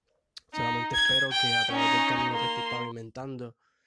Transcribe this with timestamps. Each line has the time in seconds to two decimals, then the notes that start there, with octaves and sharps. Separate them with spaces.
0.54 D#4
0.94 G#6
1.32 G5
1.71 C#4 D#4
2.30 A#3 C6